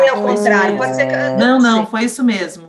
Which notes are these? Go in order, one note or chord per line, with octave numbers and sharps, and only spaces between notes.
G#3
C3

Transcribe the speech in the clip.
Foi ao contrário, pode ser que. Não, não, não foi isso mesmo.